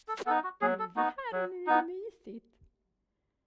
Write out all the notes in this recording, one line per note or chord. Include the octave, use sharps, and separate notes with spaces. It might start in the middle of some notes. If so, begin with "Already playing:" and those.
A4
B3 D#4 A4
F#4
F#3 G#4
A4
B3 D#4 F#4
F#3
B3 D#4